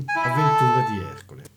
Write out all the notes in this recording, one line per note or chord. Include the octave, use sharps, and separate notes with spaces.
G#5
E4
E5
E4
A4